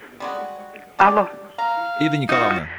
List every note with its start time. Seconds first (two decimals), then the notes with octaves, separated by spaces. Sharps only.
0.20 G3 G#3 F#4
0.99 D4 G4 A4
1.58 F5 A#5
2.29 D#4 F4 F#4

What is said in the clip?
Алло. Ида Николаевна.